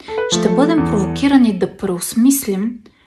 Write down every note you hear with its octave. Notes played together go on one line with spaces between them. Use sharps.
A4
B4
F3 A3
A4
E2